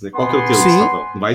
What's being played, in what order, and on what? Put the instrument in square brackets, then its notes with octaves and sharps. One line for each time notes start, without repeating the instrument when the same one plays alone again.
[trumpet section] B3 F#5 G#5 C6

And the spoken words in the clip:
né? Qual que é o teu, Sim. Gustavão? Não vai,